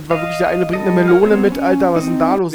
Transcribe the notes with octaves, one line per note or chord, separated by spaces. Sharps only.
D#5 F5
G3 A4 D#5
A#4 C#5 F#5 F6
F#3 B3 C4 C5 C#5
C#4
C4 D#4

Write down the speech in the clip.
Das war wirklich der eine bringt eine Melone mit, Alter, was ist denn da los?